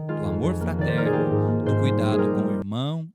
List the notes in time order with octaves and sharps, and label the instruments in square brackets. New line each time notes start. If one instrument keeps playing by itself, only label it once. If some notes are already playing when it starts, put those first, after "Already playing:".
Already playing: [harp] D#3
G#3 F4
F2
F2
A#3
D#3 D5
C5
A#3 A#4
G#4
D#3 G4
G#2
A#3
G#2 C5
G3
G3
G#4
G3 A#4
G3